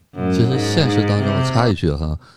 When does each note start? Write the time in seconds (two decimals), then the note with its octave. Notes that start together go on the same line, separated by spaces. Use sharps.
0.15 F#2
0.50 G#2
0.84 G#2
1.18 C3